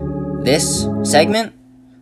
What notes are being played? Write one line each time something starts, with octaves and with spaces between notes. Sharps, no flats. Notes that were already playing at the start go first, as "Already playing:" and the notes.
Already playing: D2 D3 F#3 C#4 G#4
G#2 G#3 C#4 E4 G#4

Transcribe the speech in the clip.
this segment